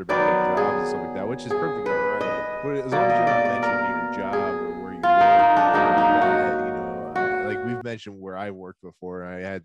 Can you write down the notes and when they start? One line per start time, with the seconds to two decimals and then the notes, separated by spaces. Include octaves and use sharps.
0.09 D#3 F#3 B3 D5
0.57 G#4
1.50 G#4
1.86 B4
2.21 D#5
2.92 B2 A#3 D5
3.10 D#5
3.27 D5
3.45 D5
3.63 A#4
4.33 G#4
5.03 F4
5.21 D#4
5.39 D#4
5.57 D4
5.74 G#2 F#3 A#3 D#4
5.98 D#4
6.22 F#4
7.15 F#4